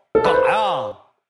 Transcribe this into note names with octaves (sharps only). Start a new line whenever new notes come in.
A4
B4
C5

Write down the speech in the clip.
干啥呀？